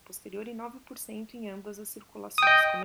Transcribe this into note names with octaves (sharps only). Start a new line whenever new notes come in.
D#5 G5 D#6